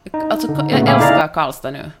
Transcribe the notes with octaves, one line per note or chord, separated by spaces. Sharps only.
D#4
D3
A#2 C#3 A3 B3
E5 F5 G5 G#5 B5 D6
D#4 E4 A4 D5 F5 A#5